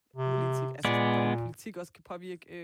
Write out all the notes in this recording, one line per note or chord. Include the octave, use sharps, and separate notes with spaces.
C3
A#2 G#3 B3 D5